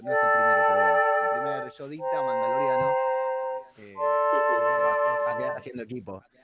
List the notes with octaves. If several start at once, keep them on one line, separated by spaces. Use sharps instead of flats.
A4 D5 G5
C5 G5 A#5
A4 D5 A5 C6